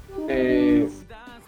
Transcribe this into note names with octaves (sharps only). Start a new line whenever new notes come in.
G4
D#4
E4
D#4
D4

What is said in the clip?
é,